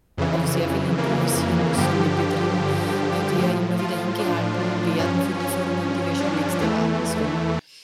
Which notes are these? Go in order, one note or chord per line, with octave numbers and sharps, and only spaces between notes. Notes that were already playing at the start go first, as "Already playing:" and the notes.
F2 C#3 E3
A#3
G2 D3 F3 G4
A2 F3
F4
D4
D4
G2 F3 C#4
C#4
D4
E2 E3 A3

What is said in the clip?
auch sehr viel improvisieren müssen in den Betrieben, weil wir immer wieder hingehalten werden für Lieferungen, die wir schon längst erwarten sollen.